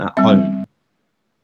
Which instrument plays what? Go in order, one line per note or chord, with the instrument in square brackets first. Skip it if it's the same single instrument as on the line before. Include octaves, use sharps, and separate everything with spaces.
[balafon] G3 C4 E5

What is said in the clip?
at home.